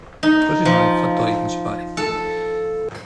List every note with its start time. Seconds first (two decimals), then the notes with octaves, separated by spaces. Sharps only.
0.23 D#4
0.65 F3
1.97 A4